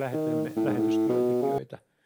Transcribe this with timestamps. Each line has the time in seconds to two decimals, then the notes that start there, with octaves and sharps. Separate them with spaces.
0.13 D#3
0.56 A2
0.67 G#2
0.77 A2
1.09 B2
1.42 C#3